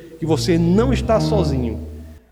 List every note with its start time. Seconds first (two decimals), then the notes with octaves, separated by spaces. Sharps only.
0.21 A#1 A#2
0.78 C2 C3
1.07 D#2 D#3